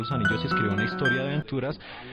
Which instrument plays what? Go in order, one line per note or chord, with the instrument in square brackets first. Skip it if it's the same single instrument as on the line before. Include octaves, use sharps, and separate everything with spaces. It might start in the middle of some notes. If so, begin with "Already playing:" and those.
Already playing: [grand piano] E6
[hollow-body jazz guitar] E2
[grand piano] F#6
[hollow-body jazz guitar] B3
[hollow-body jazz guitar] F#3 [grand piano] E6
[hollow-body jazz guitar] F#3
[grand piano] G6
[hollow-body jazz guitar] F#3
[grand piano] G6
[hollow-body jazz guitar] F#3